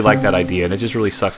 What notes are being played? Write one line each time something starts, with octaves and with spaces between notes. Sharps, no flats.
C#3 C4